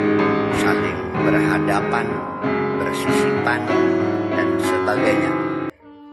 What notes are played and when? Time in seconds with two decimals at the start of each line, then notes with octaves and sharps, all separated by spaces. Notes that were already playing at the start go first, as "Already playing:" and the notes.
Already playing: A1 G#2 D#3 G#3
0.19 A1
0.51 G#2 D#3 G#3
0.83 E1
1.14 D#2 D#3 G#3 D#4
1.46 E1
1.78 D#2 D#3 G#3 D#4
2.09 F#1
2.42 F#2 C#3 G#3
2.74 F#1
3.04 F#2 C#3 G#3
3.36 G#2
3.67 F#3 C#4 E4
4.00 G#2
4.31 F#3 C#4 E4
4.63 F#2
4.95 C#3 E3 C4 D#4
5.26 F#2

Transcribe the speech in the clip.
saling berhadapan, bersisipan, dan sebagainya.